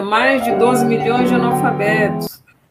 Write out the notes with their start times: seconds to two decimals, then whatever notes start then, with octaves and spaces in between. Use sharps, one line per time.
0.14 D5
0.22 D#5
0.32 E5
0.40 F5
0.49 D3 G3 A#3 C#4 F#5
0.66 F#5
1.00 F#5
1.16 D3 F#3 B3 F#5
1.51 G5
1.67 G5
1.85 E3 G#3 B3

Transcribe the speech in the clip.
mais de 12 milhões de analfabetos,